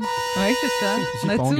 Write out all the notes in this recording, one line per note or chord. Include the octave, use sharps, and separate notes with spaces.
B4 A#5